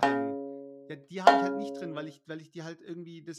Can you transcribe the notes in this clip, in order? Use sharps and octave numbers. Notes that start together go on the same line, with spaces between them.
C#3
C#3 F5